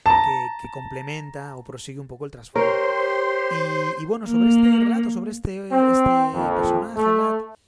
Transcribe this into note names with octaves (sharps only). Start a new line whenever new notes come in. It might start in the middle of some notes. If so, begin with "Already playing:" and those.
A5 A#5
G4 A#4 C5 C#5 C6
A#3
C4
A#1 F2
A3